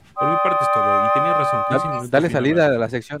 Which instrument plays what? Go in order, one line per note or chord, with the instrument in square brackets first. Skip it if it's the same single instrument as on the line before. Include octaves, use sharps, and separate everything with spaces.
[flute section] D5 G5 C6 D#6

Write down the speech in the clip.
por mi parte es todo. Y tenías razón, 15 minutos. Dale salida a la sección.